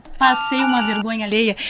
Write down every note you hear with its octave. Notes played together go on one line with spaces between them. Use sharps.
A5 D6 F6 F7
F7
G#5 B5 F#6 D7
F#7
F7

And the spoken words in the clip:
passei uma vergonha alheia.